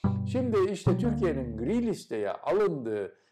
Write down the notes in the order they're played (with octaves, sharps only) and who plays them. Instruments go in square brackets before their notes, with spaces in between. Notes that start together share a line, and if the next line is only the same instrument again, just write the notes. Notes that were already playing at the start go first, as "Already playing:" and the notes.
[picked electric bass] G2 B2 G3
B2 F#3 G3
D2 D3 A#3